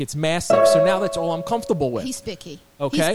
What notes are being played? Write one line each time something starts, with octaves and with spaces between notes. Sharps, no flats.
C#5 E5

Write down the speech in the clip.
It's massive. So now now that's all I'm comfortable with. He's picky. Okay.